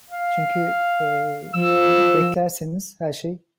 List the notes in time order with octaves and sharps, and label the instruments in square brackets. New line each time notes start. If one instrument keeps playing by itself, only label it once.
[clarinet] F5
[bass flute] F3 [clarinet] E6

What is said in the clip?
Çünkü e, beklerseniz her şey